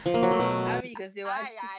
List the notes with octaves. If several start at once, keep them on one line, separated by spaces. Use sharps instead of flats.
F3
A#3
F#3
A3
B2